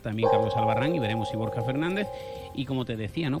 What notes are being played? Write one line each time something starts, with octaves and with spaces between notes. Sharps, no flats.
A#4 C5 C#5 G5 G#5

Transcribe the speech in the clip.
También Carlos Albarrán y veremos si Borja Fernández. Y como te decía, ¿no?